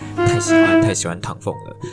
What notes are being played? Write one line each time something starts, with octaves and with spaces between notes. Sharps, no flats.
F4
E4